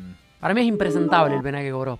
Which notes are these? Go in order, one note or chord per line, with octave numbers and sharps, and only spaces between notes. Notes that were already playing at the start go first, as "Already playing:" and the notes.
G#4
D4 D#4 G#4 D5
E4 B4
E5 F5 A5 B5 D#6 E6
G3